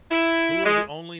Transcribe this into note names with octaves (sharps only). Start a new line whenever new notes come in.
E4
G#3